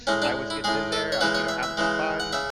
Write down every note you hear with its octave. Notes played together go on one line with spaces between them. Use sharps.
A2 G#3 C#4
D4
E4
A2 G#3 G#4
A4
C#5
C#3 E3 G#3 B4
C#5
E5
E5
C#3 E3 G#3
F#5
C#3 E5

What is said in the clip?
I was getting in there. I was, you know, having some fun.